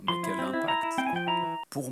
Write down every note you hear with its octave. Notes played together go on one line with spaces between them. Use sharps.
F3 C6
E4
C4
E4
E4 A#5
E4
C4 G5
G#5
F3 G5
E4 A#5
E3